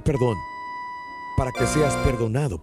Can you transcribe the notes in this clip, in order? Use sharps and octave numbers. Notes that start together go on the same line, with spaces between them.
B5
B1 A#2 B3 C5 F5 D6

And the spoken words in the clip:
perdón para que seas perdonado